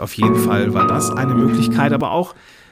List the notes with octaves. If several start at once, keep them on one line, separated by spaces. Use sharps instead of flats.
A2 F#3 A#3 C#6
D#6
A#2 A3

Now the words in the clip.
Auf jeden Fall war das eine Möglichkeit, aber auch